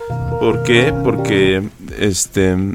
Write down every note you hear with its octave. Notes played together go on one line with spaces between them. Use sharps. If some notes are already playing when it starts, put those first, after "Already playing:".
Already playing: A#4
B2 D#3 A#3
A#4
B2 D#3 A#4
C#4
C#4
G3